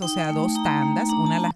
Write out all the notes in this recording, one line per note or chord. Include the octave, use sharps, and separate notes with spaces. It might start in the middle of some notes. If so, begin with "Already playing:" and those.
D#4 G5
A3
D#4 A#5
A3
D4 A#5
A5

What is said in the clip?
o sea, dos tandas, una a las